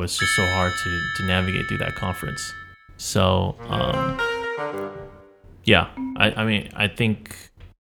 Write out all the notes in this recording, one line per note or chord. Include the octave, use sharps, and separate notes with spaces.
E6 G#6 A6 C#7 G7
A#2
F3
C4
A#4
A#4
D3
G2
C4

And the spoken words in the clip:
It's just so hard to to navigate through that conference. So um, yeah, I I mean I think